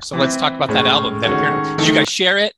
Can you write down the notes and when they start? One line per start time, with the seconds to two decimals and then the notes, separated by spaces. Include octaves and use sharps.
0.13 E3 C4 E4
0.69 A2 G#3 C#4
1.23 D#3 G#3 C#4 F#4 A4
1.78 D#3 A3 D#4 A4